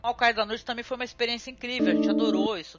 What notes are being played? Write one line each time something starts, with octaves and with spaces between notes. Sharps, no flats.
A3 D4 D#4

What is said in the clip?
Ao Cair da Noite também foi uma experiência incrível. A gente adorou isso